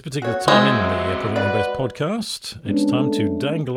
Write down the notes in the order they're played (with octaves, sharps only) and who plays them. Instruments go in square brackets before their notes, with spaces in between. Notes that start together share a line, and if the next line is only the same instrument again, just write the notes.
[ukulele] F#4 C#5
[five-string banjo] G#3 [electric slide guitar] C4 F#4 E5 [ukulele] C5
[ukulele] F#4 D5 [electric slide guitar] B4
[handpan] G#3 B3 C#4 D4
A3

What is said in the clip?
particular time in the uh, Project Moonbase podcast, it's time to dangle